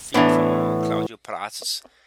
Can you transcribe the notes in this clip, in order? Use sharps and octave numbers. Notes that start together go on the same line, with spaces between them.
A2 E3 B3 D4